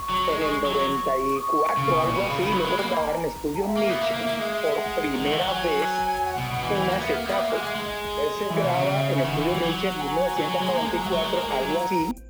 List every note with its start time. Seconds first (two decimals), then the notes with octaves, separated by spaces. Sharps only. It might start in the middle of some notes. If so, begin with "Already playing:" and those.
Already playing: C#6
0.10 F#3
0.28 G#3
0.41 G#3
0.65 F#3 C#6
1.36 D#6
1.40 C#6
1.77 C#3
1.91 B2
2.03 A#2
2.14 B2 B5
2.27 C#3
2.39 D#3
2.52 F#3
2.65 G#3
2.78 A#3
2.90 B5
2.97 A#5
3.04 G#5
3.12 A#5
3.64 E5
3.77 A#3
3.89 B3
4.01 A#3
4.14 A#3
4.27 A#3
4.39 G#3 E5
4.51 E5
4.64 E5
4.77 F#5
5.14 D#3
5.26 E3
5.39 F#3
5.45 F#5
5.51 G#5
6.26 F#5
6.38 B2
6.51 B2
6.63 E3
6.76 E3
6.88 A#3
7.01 B3 E5
7.13 A#3 F#5
7.25 B3 E5
7.38 A#3
7.50 G#3 G#5
7.59 F#5
7.63 G#3
7.68 E5
7.75 G#3 D#5
8.50 E3 E5
8.63 B2
8.75 C#3
9.17 C#3
9.24 D#3 F#5
9.37 E3
9.50 E3
9.63 F#3
10.00 G#5
10.37 F#3
10.49 F#3
10.62 G#3
10.74 A#3 A#5
10.85 G#3 G#5
10.94 F#3 A#5
11.12 F#3
11.25 G#3
11.36 A#3
11.48 G#3 A#5
11.62 F#3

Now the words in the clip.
en el 94, algo así, logro grabar en Estudio Nietzsche por primera vez un acetato. Ese graba en Estudio Nietzsche en 1994, algo así,